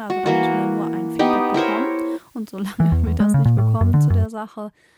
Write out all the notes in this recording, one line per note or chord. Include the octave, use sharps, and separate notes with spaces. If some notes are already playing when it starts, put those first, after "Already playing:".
F#4
E3 A#3 F#4
B3 D#4 G4
E4 A#4 C5 C#5
E3
E2
E2
G#3
C#3
A#2
A2
F#2
D3
F#2